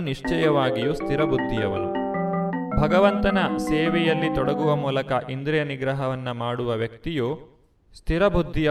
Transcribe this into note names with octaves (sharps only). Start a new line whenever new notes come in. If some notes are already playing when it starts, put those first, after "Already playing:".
B2 C4
E4
C#3 C5
A4
G3 E4
E4
C4
A4
F4
C4
F3
F3
B3 C4
G#3
G#3
G#3
G3
D#4
D#4
G3
D3 C4
D#4
G3 B3
D3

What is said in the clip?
ನಿಶ್ಚಯವಾಗಿಯೂ ಸ್ಥಿರಬುದ್ಧಿಯವನು. ಭಗವಂತನ ಸೇವೆಯಲ್ಲಿ ತೊಡಗುವ ಮೂಲಕ ಇಂದ್ರಿಯ ನಿಗ್ರಹವನ್ನು ಮಾಡುವ ವ್ಯಕ್ತಿಯು ಸ್ಥಿರಬುದ್ಧಿಯ